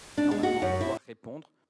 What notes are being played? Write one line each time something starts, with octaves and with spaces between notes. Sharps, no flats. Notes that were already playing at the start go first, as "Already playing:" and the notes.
D4
G#3
F#4
F#2
E4